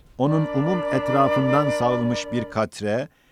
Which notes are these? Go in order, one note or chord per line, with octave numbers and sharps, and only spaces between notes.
D4 A#4 D5 B5